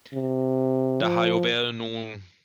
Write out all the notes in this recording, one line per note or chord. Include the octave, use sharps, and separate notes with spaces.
C3
F3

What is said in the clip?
der har jo været nogle